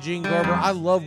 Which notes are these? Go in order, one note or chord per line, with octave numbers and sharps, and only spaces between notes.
G3
F2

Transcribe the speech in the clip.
Gene Garber. I love